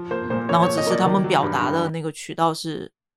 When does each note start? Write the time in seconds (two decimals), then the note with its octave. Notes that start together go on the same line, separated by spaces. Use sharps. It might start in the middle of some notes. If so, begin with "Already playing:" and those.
Already playing: F3
0.11 A#3 C5
0.30 A#2 C5
0.49 A#2 C#5
0.63 C#5
0.67 F3
0.77 D#5
0.87 A#3 D5
1.05 D#3
1.24 F#3
1.43 G2
1.61 G2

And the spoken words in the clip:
嗯然后只是他们表达的那个渠道是